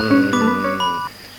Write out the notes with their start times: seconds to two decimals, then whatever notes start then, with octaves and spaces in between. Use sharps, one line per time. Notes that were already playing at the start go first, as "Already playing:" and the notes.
Already playing: F#6
0.11 C#4
0.33 B3 D6
0.41 A3
0.47 B3
0.64 C#4
0.80 B5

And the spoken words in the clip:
ん